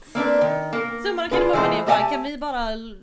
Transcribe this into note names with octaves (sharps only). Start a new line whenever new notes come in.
A#3 C4 D4 B4
D#3
A#3 A#4
D4 F4 G#4 B4
E3 F3 G#3 A3 C5
A3 G4 D#5 F5 G#5 A5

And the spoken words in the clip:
Summan och kardemumman är bara, kan vi bara